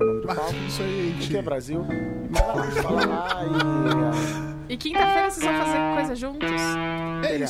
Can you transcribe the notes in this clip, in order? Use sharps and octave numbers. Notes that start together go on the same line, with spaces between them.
A4
C#2 C#4
D2
B1 A2 B3 A6 C7
C#5 D5 E5 G5 A5
C#3 A4 B5 F#6
G3 G#3 B3 E4 A#4
D3 D#4
G4
D#3
E3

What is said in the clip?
é o nome do palco. Isso aí, gente... Aqui é Brasil. Mas vai lá, fala lá e. é, E quinta-feira vocês vão fazer coisa juntos? É Teremos.